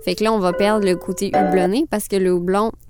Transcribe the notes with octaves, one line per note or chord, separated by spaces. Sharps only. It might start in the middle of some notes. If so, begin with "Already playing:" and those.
Already playing: A4
F#4 C5
D4 A4 C5 D5 F#5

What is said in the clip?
Fait que là, on va perdre le côté houblonné parce que le houblon,